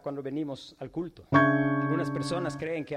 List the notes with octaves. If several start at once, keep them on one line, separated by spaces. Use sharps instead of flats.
C#3 D4 E5 C#6 G6 G#6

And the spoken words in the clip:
cuando venimos al culto. Algunas personas creen que